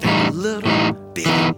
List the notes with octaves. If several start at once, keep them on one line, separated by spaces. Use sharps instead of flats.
A2 E3 G3 D#4
A2 E3 G3 D#4
E3 B3 D#4